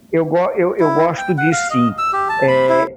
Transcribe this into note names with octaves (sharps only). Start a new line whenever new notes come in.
E4
G5
F#5
F5
D#5
E6
G4
A5
B5
E4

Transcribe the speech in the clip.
eu, eu, eu gosto disso sim. É,